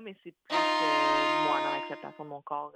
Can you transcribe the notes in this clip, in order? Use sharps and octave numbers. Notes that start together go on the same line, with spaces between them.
D#4 F4